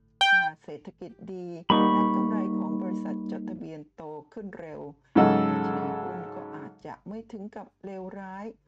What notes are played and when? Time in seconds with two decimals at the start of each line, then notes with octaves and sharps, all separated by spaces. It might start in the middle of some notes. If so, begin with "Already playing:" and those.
0.21 G5
1.70 G3 A#3 D#4 B5 C#6
5.15 G#2 C#3 F#3 A4 D#5 F#5